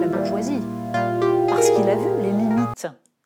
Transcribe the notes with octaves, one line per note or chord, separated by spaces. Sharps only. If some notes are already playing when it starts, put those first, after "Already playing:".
Already playing: A#2 G3 E4 F4
A#2 G3
A#2 G3 F4
G4
G#4
A#4
G#4
A#2 G3
A#4
A#2 G#4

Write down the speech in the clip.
la bourgeoisie, parce qu'il a vu les limites